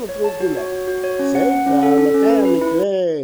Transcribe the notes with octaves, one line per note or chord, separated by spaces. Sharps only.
C#5
A5
F#4
C#5
F#4
F#4
C#5
C#4
F#5
F#5
C#4
A4
A4
C#4
B4
B4
E4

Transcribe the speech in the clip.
הותרו כולם. סיפא, מתי המקרה